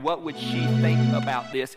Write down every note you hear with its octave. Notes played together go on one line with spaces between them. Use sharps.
B2 A3 F#5
F#5
E5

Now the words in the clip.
What would she think about this?